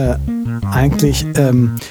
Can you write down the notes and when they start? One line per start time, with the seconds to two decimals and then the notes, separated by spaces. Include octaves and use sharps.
0.06 C#2
0.28 A#3
0.45 A#2
0.62 G2
0.78 C2
0.94 G#3
1.08 C2
1.20 D#3
1.35 C#3
1.58 A#2